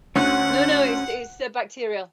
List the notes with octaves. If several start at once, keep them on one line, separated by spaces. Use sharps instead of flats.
D2 D3 C#4 F#5 F#6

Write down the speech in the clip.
No, no, it's it's a bacterial.